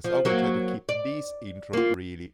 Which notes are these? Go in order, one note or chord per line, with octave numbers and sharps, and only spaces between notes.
F3
F#3 A#3 F#4
D5
A#3 F4